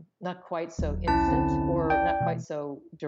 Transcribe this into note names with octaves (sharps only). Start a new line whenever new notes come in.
D#1 D#2 F#3
B1 C#4 E4 A5
D3 C4
D5 G5
B2 E3 A3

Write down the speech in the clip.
not quite so instant or not quite so